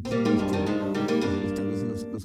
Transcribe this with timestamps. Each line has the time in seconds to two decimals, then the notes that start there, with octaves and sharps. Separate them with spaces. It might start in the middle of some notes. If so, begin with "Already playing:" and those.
0.05 C4
0.11 G3 A#3
0.25 G#2 G3 A#3
0.39 G2 F3 G#3
0.53 G2 D#3 G3
0.66 G#2 F3 G#3
0.80 G2
0.94 G#2 D#3 G3
1.08 G#2 G3 A#3
1.21 G2 A#3 D4